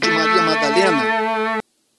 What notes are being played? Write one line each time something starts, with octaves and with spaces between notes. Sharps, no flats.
A3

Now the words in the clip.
de Maria Madalena